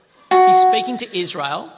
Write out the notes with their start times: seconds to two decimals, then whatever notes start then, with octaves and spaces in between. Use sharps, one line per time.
0.31 F#4